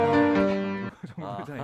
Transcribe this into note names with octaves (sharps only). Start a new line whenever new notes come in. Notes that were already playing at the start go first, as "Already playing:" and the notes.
Already playing: G2 A#3 A#5
D4
G3